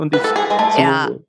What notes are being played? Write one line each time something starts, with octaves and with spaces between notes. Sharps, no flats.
B4
A4
G#4
G#3
A3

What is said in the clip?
und ich so, Ja.